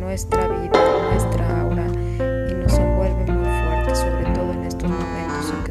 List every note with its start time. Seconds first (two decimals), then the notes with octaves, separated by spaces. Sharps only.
0.74 E3 C5
3.42 D#5 A5
4.88 E3
5.28 D3
5.43 D#3